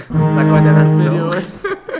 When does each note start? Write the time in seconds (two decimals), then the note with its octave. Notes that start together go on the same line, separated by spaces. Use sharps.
0.15 D#3 G#3